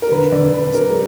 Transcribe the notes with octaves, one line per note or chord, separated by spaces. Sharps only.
A#4
D3 B4
D3 D5
D3 B4
F#3 A#4